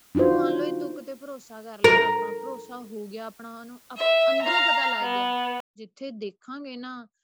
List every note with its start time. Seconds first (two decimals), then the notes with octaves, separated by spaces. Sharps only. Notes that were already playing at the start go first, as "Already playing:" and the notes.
0.15 D4 D#4 F4 F#4 C5
1.84 A#4
3.97 E5
4.43 F5 A#5
5.01 B3